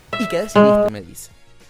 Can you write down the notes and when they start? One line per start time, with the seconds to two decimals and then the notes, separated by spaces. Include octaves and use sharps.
0.13 E5
0.55 G#3